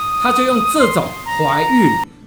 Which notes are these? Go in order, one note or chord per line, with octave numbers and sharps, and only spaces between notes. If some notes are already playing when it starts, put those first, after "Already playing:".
Already playing: D#6
C6
A#5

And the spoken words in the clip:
他就用这种怀孕，